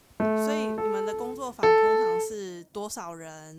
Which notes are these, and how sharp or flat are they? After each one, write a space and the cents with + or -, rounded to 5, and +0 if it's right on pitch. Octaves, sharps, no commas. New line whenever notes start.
A3 -20
A4 -10
A4 +0